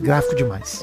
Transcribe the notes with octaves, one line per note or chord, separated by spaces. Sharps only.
E4
G5
B4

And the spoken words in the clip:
Gráfico demais.